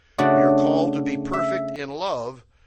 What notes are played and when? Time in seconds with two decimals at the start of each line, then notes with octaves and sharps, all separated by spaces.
0.18 C#3 A3 D4 F#4
1.33 E5